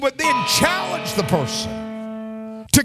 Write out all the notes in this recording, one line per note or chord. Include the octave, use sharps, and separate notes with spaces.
A3 D#5 B5